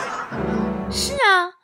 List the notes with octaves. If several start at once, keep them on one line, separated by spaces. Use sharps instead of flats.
C#2 E3 F#3 G3 A3
C#2 F#2